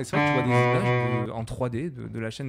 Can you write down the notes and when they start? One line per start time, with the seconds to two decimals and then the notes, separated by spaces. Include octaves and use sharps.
0.14 D3
0.49 B2
0.83 B2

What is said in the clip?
Et c'est vrai que tu vois des images de en 3D de, de la chaîne